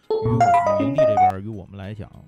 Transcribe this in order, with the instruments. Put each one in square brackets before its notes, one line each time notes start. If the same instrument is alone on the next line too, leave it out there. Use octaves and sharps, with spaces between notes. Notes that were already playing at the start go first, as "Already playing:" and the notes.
[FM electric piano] A4
A#2
F5
B5
D#5
C#4
D#5
F#5